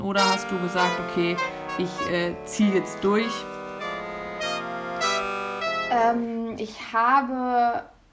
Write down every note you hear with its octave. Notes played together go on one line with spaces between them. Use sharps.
D3 G3 A#3 A#4
C3 F3 A3 B4
D#3 F#3 B3 C5
C#5
D3 F#3 A3 C#5
A2 E3 G#3 B3
D#3 G3 B3 C#5
A2 F3 G#3 B3 D5
C3 F3 A#3 D#5
B2 G3 B3 E5
C3 F3 G#3 E5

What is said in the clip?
Oder hast du gesagt, okay, ich äh, ziehe jetzt durch? Ähm, ich habe